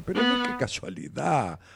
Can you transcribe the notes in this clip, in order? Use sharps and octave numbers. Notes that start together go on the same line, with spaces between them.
B3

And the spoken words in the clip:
Pero ni qué casualidad,